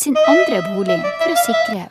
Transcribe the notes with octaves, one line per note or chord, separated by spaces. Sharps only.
D#5
E5
E5
D5
E5
F5
E5